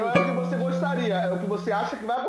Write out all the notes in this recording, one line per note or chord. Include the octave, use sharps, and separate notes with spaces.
F3 C#5 D5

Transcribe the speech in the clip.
não é o que você gostaria, é o que você acha que vai